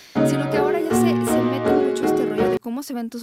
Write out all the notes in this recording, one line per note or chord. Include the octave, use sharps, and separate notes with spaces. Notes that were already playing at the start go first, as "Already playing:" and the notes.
C#3 F#3 D#4
G#3 F#4
A#2 A#3 F#4
A#2 A#3 D#4 F#4
G#3 C#4 F#4
D#3 G#3 F#4
F#3 A#3 F#4